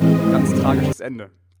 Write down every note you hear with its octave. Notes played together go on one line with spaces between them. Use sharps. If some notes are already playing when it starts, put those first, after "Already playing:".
Already playing: A2 E3 G#3 C4 D#5
F#2 D3 G3 C4